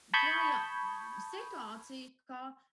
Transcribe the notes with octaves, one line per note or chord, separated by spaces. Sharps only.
A5 B5 C#6 D#6 G6 G#6